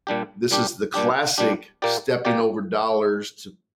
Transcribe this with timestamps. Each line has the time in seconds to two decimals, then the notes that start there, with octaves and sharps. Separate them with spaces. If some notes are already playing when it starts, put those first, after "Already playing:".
0.07 A#2 G3 D4 G4
0.51 A#2 G3 D4 G4
0.94 A#2 G3 D4 G4
1.38 A#2 G3 D4 G4
1.82 A#2 A#3 G4 D5
2.25 A#2 A#3 G4 D5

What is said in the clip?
this is the classic stepping over dollars to